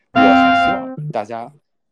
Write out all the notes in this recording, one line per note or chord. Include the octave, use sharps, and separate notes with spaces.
C4 F5